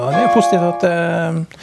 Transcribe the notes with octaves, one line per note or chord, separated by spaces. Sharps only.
F4 D5 G#5 C#6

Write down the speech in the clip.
det er positivt at uh,